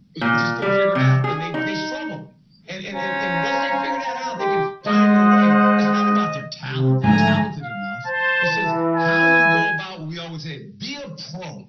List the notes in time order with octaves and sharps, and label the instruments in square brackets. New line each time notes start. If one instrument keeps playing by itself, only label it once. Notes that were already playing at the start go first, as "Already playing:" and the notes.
[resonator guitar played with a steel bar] A#2
G3
C3
G#4
D#4
[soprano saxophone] C#4 [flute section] C5 F5 A#5
[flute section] D#4 C6 [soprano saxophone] G4
[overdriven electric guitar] G#3 [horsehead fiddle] C5 F#5 [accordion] D#5
[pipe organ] C3
[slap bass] G#2 D3 F3 [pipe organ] A3 A#5 [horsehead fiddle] G#5
[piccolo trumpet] F5
[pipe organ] C5 [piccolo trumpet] A5
[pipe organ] E3
[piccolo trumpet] G#5